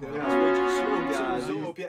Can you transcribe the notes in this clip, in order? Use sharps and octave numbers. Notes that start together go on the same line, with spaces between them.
B3 C#4 F4 F#4